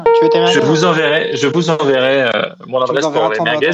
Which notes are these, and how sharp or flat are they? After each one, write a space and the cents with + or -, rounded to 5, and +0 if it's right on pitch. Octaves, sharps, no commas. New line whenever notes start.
A#4 -15